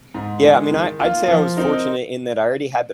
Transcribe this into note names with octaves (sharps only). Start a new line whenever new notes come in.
G#2
D#3 G#3
D#3
A#3 F4
F3
C4 D#4 A#4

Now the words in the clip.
Yeah, I mean, I, would say I was fortunate in that I already had the